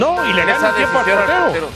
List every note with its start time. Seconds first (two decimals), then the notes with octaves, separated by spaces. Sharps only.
0.17 A#4 C5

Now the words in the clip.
No, y le en esa un tiempo al decisión al portero.